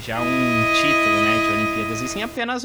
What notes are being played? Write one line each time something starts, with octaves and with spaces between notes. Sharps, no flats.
E4 D#5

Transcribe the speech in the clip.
já um título, né, de Olimpíadas, e sim apenas